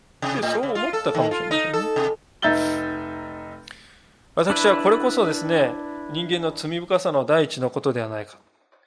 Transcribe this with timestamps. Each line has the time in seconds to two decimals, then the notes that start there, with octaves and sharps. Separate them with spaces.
0.22 C3
0.43 A2
0.63 C#3
0.75 F4
0.93 A4
1.15 D#3
1.31 F4
1.51 D#4
1.73 A4
1.96 C3
2.42 F1 D#4 E5 G6 A6 G7
4.50 D4 E4 B4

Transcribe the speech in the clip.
ってそう思ったかもしれませんね。私はこれこそですね、人間の罪深さの第一のことではないか。